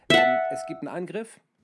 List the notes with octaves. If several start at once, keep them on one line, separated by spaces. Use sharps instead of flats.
E5 F#5 A5